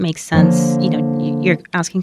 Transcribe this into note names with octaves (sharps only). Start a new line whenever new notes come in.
D3 F3 F#3 A#3 C#5